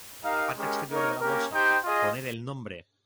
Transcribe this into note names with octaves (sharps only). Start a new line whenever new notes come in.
D#4 G4 A#4 F5
G#3 C#4 G4 A#4
A#3 D#4 A#4 C#5
A#3 C#4 G4 A#4
D#4 G4 C5 G5
F4 G#4 D#5